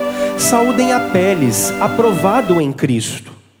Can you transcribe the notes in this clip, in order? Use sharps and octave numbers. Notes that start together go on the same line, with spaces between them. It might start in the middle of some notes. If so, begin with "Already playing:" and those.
Already playing: G3 B3 D4 D5
E5
F5
F5
E5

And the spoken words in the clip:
Saúdem Apeles, aprovado em Cristo.